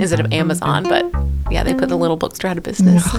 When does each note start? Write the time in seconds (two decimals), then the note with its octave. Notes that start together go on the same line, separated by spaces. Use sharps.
0.13 A2
0.38 F3
0.66 D3
0.85 F4
1.14 C#2
1.46 G1
1.68 C4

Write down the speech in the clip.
instead of Amazon, but yeah, they put the little bookstore out of business.